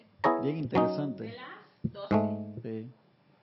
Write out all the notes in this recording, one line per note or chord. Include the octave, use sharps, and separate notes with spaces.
B3 E4 G#4 C#5 A#5
F#3 C#4 D#4
G#2 G#3 A3